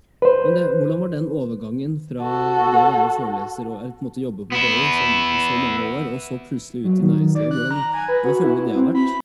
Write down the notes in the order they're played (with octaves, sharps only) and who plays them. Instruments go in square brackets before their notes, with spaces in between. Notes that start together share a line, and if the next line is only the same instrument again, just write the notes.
[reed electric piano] B4 C5
[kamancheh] F#4 A4
[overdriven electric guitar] B3 E4
[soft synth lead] F#3
D#3
D5
F#6
A#5
G#5
B4
F#4
E4
C4
B5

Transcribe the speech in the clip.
Men det, hvordan var den overgangen fra det å være foreleser og på en måte jobbe på BI som så mange år, og så plutselig ut i næringslivet? Hvordan, hvordan, føler du det har vært?